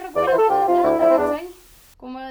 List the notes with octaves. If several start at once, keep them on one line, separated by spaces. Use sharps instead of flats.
E2 D5
C5
E3
A4
D2 G4
C3 F3 F4
D2 E4
D3 F3 E4
C4
E2 D4